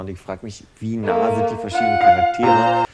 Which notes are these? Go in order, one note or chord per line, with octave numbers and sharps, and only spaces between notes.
A3 A#3
F4 F#5
F5
A#2 C5 A#5